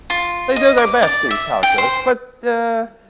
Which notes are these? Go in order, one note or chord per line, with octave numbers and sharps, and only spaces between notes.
F4
D#5
D6
D5
E5
G5
C5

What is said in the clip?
they do their best in calculus, but uh,